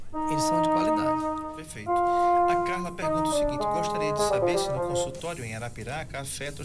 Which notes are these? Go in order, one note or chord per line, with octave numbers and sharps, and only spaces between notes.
D#4
F4
D#4
D4
G#3
G#3
G3
F3
G3
F3